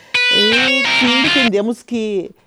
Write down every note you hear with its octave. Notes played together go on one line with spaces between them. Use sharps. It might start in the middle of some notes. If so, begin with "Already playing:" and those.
B4
C4 F#4
C#5
C3 A#4
A#3
D#2 F4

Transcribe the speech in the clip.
E que entendemos que